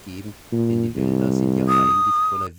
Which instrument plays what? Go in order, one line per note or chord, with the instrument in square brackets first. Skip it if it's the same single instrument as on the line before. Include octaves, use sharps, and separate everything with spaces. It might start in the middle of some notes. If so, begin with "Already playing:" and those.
[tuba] A#2
C2
[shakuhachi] D#6